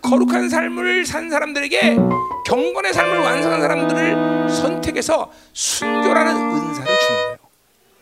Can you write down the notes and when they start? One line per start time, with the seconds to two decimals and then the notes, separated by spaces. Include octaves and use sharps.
0.04 B3
1.82 A#3
1.97 B1
2.11 C6
2.31 B5
2.49 B4
2.94 E3 C5 D5
3.78 B3 D#4
5.82 A#3 D4
6.86 B4 D#5